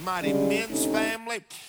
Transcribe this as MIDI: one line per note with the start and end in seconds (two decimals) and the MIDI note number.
0.22 0.56 49
0.22 0.56 55
0.22 0.56 56
0.22 0.56 61
0.22 0.56 74
0.71 1.07 38
0.71 1.07 48
0.71 1.07 57
0.71 1.07 61
0.71 1.07 63